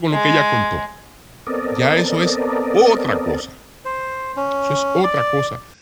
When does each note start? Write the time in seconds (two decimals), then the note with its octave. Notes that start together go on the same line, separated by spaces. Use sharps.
0.12 G#3
1.47 B3 C4 A4 A#4 D5 D#5
3.85 C5
4.36 C#4
5.04 D5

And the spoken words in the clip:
con los que ella contó. Ya eso es otra cosa. Eso es otra cosa